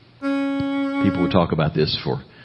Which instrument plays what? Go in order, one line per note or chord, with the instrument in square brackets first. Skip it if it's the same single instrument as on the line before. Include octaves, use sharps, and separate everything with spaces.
[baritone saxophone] C#4